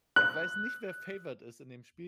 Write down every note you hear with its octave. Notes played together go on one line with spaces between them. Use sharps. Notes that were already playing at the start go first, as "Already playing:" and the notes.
F#6